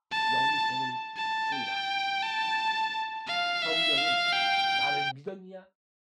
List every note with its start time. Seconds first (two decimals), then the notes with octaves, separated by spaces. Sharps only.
0.11 A5
1.16 A5
1.52 G5
2.22 A5
3.27 F5
3.62 E5
3.97 F5
4.33 G5